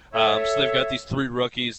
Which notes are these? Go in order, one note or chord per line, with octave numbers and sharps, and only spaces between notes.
A4 C#5 E5